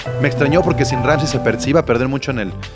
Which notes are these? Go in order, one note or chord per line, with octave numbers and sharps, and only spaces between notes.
B2 B4 E5
B3
A5
D5 G5
B2
A5
B2 D5 G5
B3